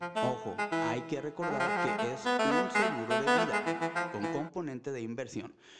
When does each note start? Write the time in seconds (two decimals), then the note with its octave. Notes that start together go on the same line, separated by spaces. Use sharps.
0.01 F3
0.16 A3
0.59 G#3
0.72 E3
1.42 F3
1.51 G#3
1.60 F3
1.67 G#3
1.77 F3
1.87 G#3
1.98 A3
2.25 B3
2.39 A3
2.51 B3
2.75 G#3
2.83 A3
3.10 A3
3.27 B3
3.38 A3
3.53 G#3
3.66 E3
3.81 E3
3.95 F3
4.23 E3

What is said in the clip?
Ojo, hay que recordar que es un seguro de vida con componente de inversión,